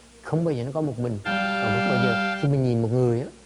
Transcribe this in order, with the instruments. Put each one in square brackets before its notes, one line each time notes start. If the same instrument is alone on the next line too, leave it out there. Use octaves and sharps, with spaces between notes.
[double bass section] G3 [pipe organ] F5 G5 A5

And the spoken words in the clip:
không bao giờ nó có một mình mà bây giờ khi mình nhìn một người á